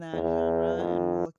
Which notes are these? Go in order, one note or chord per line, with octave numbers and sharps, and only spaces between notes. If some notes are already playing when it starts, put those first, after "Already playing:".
E2
F2